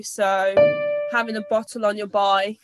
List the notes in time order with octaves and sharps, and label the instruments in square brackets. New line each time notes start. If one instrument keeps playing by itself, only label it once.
[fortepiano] D5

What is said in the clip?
So having a bottle on your bike.